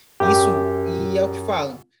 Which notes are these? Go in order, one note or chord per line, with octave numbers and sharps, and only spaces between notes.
F#2 G4 E5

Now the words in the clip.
Isso, e é o que falam,